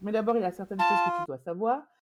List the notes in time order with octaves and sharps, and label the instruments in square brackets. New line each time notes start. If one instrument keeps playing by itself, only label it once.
[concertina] F4 [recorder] A5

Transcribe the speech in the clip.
Mais d'abord, il y a certaines choses que tu dois savoir.